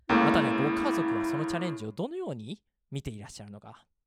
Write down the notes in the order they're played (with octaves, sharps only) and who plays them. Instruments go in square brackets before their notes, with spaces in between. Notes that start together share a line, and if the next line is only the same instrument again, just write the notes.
[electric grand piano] C#2 A2 A#3 [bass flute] E4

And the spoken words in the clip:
またね、ご家族はそのチャレンジをどのように見ていらっしゃるのか、